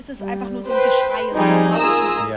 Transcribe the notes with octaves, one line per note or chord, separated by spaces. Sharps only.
G3
B4 C5 G5
F3 G3 C4 D#4 G#4
F4 G#4 A#4 A#5 D#6 E6